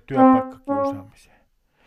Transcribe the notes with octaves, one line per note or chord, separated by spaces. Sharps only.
C4
C#4